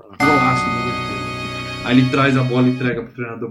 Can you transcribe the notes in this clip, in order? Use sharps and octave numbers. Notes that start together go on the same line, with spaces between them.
B1 F#2 C#4 D4 D#5 F#5 D#6 C7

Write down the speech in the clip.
golaço da defesa. Aí ele traz a bola e entrega pro treinador.